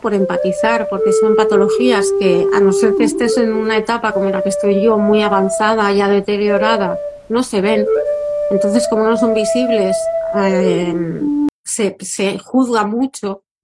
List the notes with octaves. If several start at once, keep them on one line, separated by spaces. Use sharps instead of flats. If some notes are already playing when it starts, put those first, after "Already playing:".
C5
C5
D5
D5
A4
G4
D4
E4
G4
A4
C5
A4
G4
A4
D5
E5
D5
C5
D5
E5
D5
D5
C5
A4
D5
D5
E5
D5
C5
A4
G4
E4
D4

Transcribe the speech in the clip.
Por empatizar, porque son patologías que, a no ser que estés en una etapa como la que estoy yo, muy avanzada, ya deteriorada, no se ven. Entonces, como no son visibles, eh, se, se juzga mucho